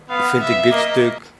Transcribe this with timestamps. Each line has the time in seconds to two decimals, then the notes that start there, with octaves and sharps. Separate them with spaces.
0.10 B3 F5
0.41 E5
0.72 A#3 D#5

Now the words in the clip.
vind ik dit stuk